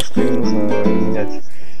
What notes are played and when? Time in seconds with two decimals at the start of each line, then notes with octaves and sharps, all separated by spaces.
0.16 B3 C4 E4 F#4 G#4 C5
0.42 G3 A3 D#4 E4
0.69 C#4 F#4 G#4 A#4 C5 D5
0.84 F#3 A3 C4 C#4 E4 F4
1.14 D4 F#4